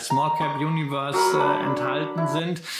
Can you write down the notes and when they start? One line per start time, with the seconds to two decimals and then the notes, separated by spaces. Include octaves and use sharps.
0.10 A#5
0.41 C#6 D6
1.13 F#3 A#4 B5
1.40 D4 B5
2.18 E4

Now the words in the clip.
Small Cap Universe enthalten sind.